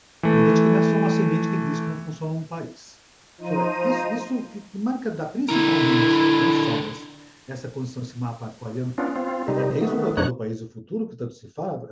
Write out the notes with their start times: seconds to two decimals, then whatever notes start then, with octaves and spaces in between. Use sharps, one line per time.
0.23 E3 A3
3.38 F3 D#4 C5 A#5 D#7
5.49 D3 E4 A#4
8.98 B3 C#4 D4 F4
9.16 C4 F4
9.48 C3 G3 D#4
9.81 D#3 A3 B3
10.17 F#2 D4 D#4 C#5 F#6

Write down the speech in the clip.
Evidente que não é só um ascendente que diz como funciona um país. Agora, isso, isso que, que marca dá principalmente, não só, mas essa condição, esse mapa aquariano, é, é, isso que é o tal do país do futuro, que tanto se fala